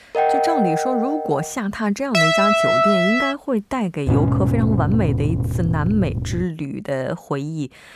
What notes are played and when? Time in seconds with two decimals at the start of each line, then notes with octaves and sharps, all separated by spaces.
0.15 A#4 D#5 F#5 G5
2.15 E5
4.07 D#1 G#2 B2 C#4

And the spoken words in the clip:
就照理说，如果下榻这样的一家酒店，应该会带给游客非常完美的一次南美之旅的回忆，